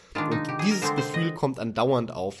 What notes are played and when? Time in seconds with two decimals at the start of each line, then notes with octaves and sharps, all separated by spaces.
0.15 D#3 G#3 D4 F4
0.31 D#4
0.49 G4
0.59 G#4
0.71 A#4
0.82 D3 G#3 C4 C5
0.98 C5
1.14 D#5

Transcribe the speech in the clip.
Und dieses Gefühl kommt andauernd auf.